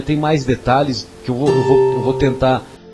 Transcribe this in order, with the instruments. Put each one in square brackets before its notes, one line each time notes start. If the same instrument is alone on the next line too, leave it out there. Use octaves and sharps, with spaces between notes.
[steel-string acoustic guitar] C3 G4 A5 A#5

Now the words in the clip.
Tem mais detalhes que eu vou, eu vou, eu vou tentar,